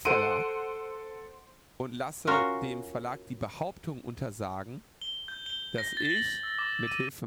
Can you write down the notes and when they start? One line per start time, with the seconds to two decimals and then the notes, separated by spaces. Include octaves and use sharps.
0.05 A4 C5 F#5 C6 D7 D#7
2.27 C#4 F4 F#4 A#4
5.02 G7
5.28 G6
5.46 G7
5.78 A#6
5.97 A6
6.11 F#7
6.43 E6
6.59 D6
6.88 D#7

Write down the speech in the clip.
Verlag und lasse dem Verlag die Behauptung untersagen, dass ich mit Hilfe